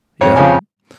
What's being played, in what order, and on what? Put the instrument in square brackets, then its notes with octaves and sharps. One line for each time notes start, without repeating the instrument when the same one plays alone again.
[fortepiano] F2 C#5
C#3 F3 G#5